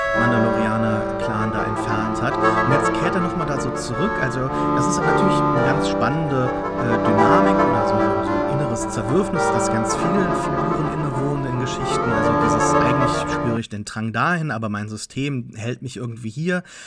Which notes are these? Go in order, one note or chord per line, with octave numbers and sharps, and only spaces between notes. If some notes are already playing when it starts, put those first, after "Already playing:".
Already playing: C#5 E5
A2 G3
A2 G3
A2 F3 A#4 D5
A4 C#5
G4 A#4
A2 F3 E4 G4
D4 F4
E4
A2 F3 E4 G4
A4 C#5
C#5 E5
A#4 D5
A2 F3 A4 C#5
G4 A#4
F4 A4
D2 D3 F3 F4 A4
A#4 D5
A4 C#5
D2 D3 F3 A4 C#5
D2 D3 F3
D2 D3 F3 G4 A#4
G2 E3 G3 A#4 D5
G2 E3 G3 A#4 D5
A#4 D5
A4 C#5
G2 E3 G3 F4 A4
F4 A4
E4 G4
F4 A4
G2 E3 G3 E4 G4
D4 F4
E4 G4
F4 A4
A2 G3
E4 G4
A2 G3 D4 F4
A2 G3 E4
E4
D4 F4
A2 G3 G4 A#4
D2 C#3 F3 F4 A4
E4 G4
E4
E4
D2 C#3 F3 D4 F4
E4 G4
F4 A4
E4 G4
D2 C#3 F3 E4
D4
E4
D2 C#3 F3
G4
A4
E2 D3 F3 A#4
C#5
A#4 D5
A#4 D5
E2 D3 F3 A4 C#5
A4 C#5
A#4 D5
C#5 E5
E2 D3 F3 A#4 D5
A#4 D5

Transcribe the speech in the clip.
Mandalorianer-Clan da entfernt hat. Und jetzt kehrt er nochmal da so zurück. Also, das ist natürlich eine ganz spannende äh, Dynamik oder so, so, so ein inneres Zerwürfnis, das ganz vielen Figuren innewohnt in Geschichten. Also, dieses, eigentlich spüre ich den Drang dahin, aber mein System hält mich irgendwie hier.